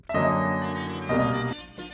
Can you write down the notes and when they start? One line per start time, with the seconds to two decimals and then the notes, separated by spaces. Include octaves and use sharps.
0.09 E5
0.14 F#2 D3 F#3 A#3 D#5
1.09 C2 B2 G3 A#3 D#5